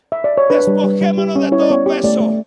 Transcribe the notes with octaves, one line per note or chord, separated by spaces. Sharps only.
E5
D5
C#5
D4 B4
G3
G3
G3
G4
C#4
E4 C#5
D5
B3 C#5
G4
A3 D5
A3